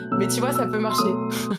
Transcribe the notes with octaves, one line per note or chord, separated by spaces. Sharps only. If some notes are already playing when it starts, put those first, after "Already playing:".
Already playing: B2 F#3 A3 F#6 G6
B2 F#3 A3 E6
E6
C6
B2 F#3 A3 D#6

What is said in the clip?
Mais tu vois, ça peut marcher.